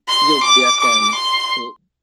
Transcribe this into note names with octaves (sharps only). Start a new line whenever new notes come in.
C6
D6
D6
C6